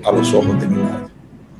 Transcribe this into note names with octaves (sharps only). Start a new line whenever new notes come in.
A#2 G3 B3 E4
C#3 F3 G#3 C#4
G#2 E3 G#3 B3 E4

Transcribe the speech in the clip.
a los ojos de mi madre.